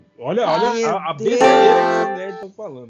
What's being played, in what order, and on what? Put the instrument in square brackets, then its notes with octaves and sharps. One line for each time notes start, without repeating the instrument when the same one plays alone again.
[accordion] F3 A3 [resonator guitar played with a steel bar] C4 G4 [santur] A4 G5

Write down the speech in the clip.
Olha, olha a, a besteira que esses nerds estão falando.